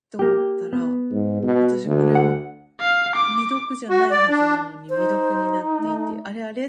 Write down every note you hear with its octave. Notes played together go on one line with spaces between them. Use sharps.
A#3 G4
B3
G#2
B2
D2
F#5
F5
D6
F#4
D5
D4
D#4 C5
A3